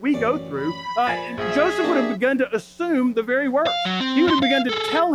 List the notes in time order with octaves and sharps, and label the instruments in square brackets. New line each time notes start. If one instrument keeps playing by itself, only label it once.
[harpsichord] A1 F#2 D5
[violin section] B5
[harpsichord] A#2 F3 [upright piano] G#5 A6
[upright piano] A#1 [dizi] G#4 [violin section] E5
[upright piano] A#3 D4 [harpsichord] F#4 G4 D#5
[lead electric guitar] F5
F#3
C4
F#2 C6
F5
G#4 A4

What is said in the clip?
we go through, uh, Joseph would have begun to assume the very worst. He would have begun to tell